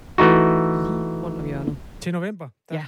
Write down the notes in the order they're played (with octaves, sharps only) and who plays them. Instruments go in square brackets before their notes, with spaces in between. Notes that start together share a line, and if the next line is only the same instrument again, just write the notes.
[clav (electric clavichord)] E3 A3 D#4 F#4